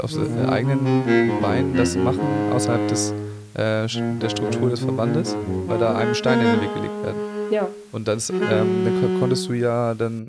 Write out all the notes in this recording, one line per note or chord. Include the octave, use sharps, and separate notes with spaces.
D#3
A#2
C3
C#3
C3
A#2
G#2
G#2
F#2
F2
F#2
G#2
A#2
G#2
G#2
A#2
C3
A#2
G#2
F#2
F3
A#3
G#3
A#3
A#3
G#3
F#3
G#3
F#3